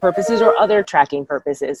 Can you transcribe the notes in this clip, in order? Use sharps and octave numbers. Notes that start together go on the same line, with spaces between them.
F5
D#5
A#4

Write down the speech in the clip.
purposes or other tracking purposes.